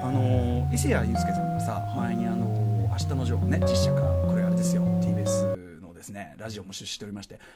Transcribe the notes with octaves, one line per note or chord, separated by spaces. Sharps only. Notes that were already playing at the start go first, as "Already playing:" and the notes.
Already playing: F#5
A2
E2
C#3
E2
F#3
E3 F5
E3
G#2
G#2
F#3
F#3
A2
A2
F#2
D#3
F#2
F#3
F2 C#5
C#3
F2
F3
F3
F3
G#2
G#2
F#3 C#5